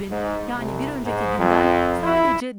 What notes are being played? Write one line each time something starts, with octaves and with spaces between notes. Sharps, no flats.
G#2
C2
G#2
F2
E4